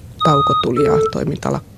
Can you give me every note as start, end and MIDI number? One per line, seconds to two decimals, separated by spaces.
0.20 0.60 87
0.77 1.05 69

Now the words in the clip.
tauko tuli ja toiminta